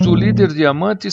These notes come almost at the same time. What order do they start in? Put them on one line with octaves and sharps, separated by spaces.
F#3 A#2 A3